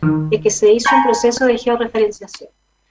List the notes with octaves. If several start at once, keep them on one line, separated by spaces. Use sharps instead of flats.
D#3
G#5 A#5 B5 C#6 G6 G#6